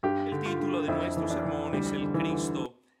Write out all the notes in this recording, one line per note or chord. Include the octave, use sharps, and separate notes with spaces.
G2 G4
D3
F4
D3
F2 E4
E3
D4
E3
D2 G3
D3
E3
D3